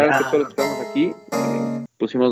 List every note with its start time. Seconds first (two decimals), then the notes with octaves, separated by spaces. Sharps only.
0.14 G4 D6
0.58 G#3 A4 E5 A#5 C6
1.32 C#3 G#3 A#3 D4 D#4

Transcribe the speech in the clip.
aclarar que todos los llegaron. que estamos aquí eh, pusimos